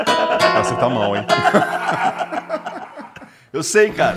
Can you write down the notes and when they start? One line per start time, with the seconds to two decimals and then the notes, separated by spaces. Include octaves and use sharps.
0.07 E4 B4 D#5
0.40 F3 F4 F#4
1.29 F4 G#4